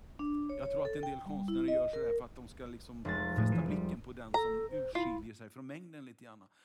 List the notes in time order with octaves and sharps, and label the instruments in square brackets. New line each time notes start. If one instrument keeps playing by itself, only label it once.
[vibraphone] D4
C#5
C#5
A4
G5
G3
E4
D#5
A#4
[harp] F1 G#3 A6
[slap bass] A2
E3
G3
[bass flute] A4 [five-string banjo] A#5
[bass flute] C5
[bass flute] E4 [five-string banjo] F4